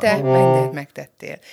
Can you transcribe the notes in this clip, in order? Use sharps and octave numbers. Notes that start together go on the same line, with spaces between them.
G3
C#3
C3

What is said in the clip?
te mindent megtettél.